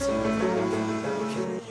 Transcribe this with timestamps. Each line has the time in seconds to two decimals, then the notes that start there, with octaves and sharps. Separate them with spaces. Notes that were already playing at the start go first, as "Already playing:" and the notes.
Already playing: C#4
0.08 A2
0.24 A3
0.40 F#3
0.57 A2
0.72 A2
0.88 A3
1.04 C#3
1.20 A3
1.36 F#3